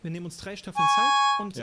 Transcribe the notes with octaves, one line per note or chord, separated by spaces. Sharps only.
G#5 C#6